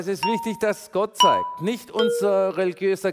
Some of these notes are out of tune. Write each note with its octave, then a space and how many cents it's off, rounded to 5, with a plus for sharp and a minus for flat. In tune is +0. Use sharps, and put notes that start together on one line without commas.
A#5 -15
B5 +0
A#4 +30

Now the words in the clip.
es ist wichtig, dass Gott zeigt, nicht unser religiöser